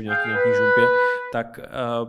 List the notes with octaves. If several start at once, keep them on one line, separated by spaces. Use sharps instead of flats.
G#4 F5 G5
B4